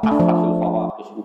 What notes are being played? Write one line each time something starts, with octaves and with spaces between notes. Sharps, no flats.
A3
D4
F3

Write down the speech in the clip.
afhasul fawahis